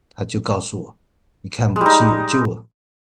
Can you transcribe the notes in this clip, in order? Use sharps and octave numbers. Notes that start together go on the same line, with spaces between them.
G3 G#3 D#4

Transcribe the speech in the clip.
他就告诉我：“你看，母亲有救了。”